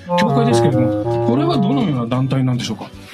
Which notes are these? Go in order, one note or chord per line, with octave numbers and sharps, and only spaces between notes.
F3
C#3
A#2
G#2
A#2
C#3